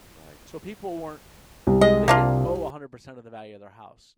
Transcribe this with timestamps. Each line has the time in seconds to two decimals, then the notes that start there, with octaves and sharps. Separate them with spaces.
1.67 C2
1.81 G#3 D#5
2.08 C3 A#3 D4 F4